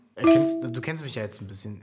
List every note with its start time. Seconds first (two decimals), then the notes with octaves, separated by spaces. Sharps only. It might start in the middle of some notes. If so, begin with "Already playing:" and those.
0.24 E4 E5